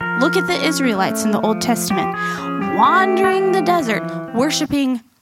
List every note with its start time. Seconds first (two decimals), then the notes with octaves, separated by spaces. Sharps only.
0.01 F3 A#4
0.48 C#4
0.95 A3
1.43 F3
1.90 F3 G4
2.14 G#4
2.38 C#4 G#4
2.61 G4
2.85 A3 G4
3.24 F#4
3.32 F3 G4
3.80 E3
4.28 C4